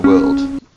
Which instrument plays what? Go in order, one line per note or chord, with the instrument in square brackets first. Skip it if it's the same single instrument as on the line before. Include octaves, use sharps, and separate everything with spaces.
[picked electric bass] C#4